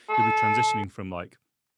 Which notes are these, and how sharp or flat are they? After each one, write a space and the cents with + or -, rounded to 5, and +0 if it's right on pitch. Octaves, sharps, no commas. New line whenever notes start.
A4 -25